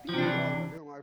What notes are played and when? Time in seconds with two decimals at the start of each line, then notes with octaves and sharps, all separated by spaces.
0.09 F3
0.13 C3
0.18 D4
0.23 E3